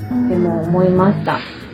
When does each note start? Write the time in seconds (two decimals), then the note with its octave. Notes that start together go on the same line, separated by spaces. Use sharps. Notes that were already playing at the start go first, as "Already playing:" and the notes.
Already playing: G#2
0.11 B3
0.32 G#2 A3
0.65 E3
0.96 G#2 D#3